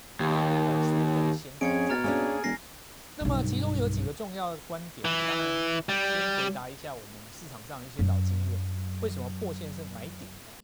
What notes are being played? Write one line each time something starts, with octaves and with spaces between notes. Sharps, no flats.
D#2
F2 C#4 G#4 G#6 C#7 D7
B2 A#5 F6 A6
A#3 C#4 D4 G#4
E1 G#5 A#6 C7
B1 G2
E3
G3
F#2 F#3